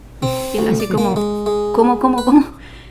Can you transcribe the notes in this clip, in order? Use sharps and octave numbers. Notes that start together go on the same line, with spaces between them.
C4
D2
D5
A#3
G#3
G#3
B4